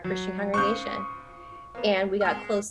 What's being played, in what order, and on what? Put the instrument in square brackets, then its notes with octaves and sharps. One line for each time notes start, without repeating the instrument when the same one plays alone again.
[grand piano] F#3
[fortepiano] G#2 C#3 [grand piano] C#6 F#6 G6
[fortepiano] A#3 B3
G#3 C6 F6